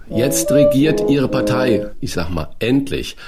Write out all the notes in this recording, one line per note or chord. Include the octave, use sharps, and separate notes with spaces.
E3 E4 C#5
D5
F2 D#3 E3 G#3
G#3 D#4 C5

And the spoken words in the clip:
Jetzt regiert Ihre Partei, ich sag mal, endlich.